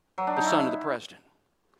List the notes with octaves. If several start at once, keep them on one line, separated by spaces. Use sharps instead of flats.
F#3
D4
D#4
E4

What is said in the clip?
the son of the president.